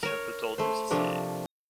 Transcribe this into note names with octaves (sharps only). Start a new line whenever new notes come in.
A#4 C#5
A3 C5
C3 F3 A3 A#3 D4